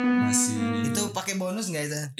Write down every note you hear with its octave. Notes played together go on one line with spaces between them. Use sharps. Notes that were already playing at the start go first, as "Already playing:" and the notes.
Already playing: B3
A#3